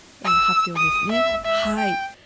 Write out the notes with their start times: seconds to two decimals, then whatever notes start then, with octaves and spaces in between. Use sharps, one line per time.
0.25 E6
0.77 D#6
1.12 E5
1.45 E5
1.78 G5